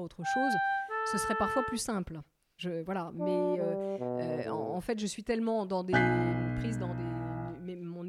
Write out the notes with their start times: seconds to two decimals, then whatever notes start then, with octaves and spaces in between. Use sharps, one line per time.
0.25 G5
0.91 A4
3.20 D4
3.58 G3
3.99 B2
4.44 A2
5.93 B1 G#5 F#6 G6 B6 C7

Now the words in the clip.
autre chose, ce serait parfois plus simple. Voilà, mais en, fait, je suis tellement dans des prises dans des mon